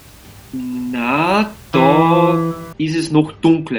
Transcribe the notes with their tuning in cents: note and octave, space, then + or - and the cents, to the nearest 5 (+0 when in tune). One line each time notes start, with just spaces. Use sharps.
E3 +5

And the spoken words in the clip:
Na, da ist es noch dunkel.